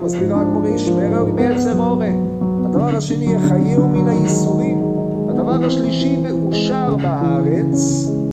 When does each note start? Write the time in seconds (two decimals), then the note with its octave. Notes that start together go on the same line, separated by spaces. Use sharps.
0.01 F3
0.18 G#2
0.35 D4
0.53 F3
0.70 A#3
0.86 F3
1.04 G#2
1.21 G#2
1.38 B3
1.55 B3
1.72 F#3
1.90 B3
2.07 F#3
2.24 F#3
2.41 F#3
2.58 B3
2.75 D3
2.92 D3
3.10 D3
3.27 F#3
3.44 D3
3.61 D3
3.78 D3
3.95 F#3
4.12 D#3
4.29 G#3
4.47 D#4
4.64 D#3
4.81 G#3
4.97 D#4
5.15 G#3
5.32 B3
5.50 E3
5.66 C4
5.84 E3
6.01 E3
6.18 E3
6.35 E3
6.52 G#3
6.70 E3
6.87 C#3
7.04 C#3
7.21 E3
7.37 C#3
7.55 C#3
7.73 C#4
7.89 C#3
8.07 G#3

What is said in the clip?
מסבירה הגמורה, ישמרהו מיצר אורה. הדבר השני, יחייהו מן הייסורים. הדבר השלישי, ואושר בארץ,